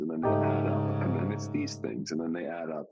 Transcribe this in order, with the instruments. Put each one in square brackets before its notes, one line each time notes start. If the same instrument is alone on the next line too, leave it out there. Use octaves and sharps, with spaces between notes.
[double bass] G#2 C#3 [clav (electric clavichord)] A3 D#4 G4